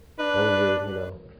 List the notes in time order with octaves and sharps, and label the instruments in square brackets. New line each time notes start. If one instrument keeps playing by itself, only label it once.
[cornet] D4 [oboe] B4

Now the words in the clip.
over, you know,